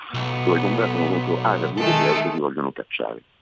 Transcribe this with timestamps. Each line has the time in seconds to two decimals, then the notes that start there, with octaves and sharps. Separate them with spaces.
0.14 B1 B3
1.78 D#3 G#3 A3 A4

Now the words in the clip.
dove combattono contro arabi ed ebrei che li vogliono cacciare.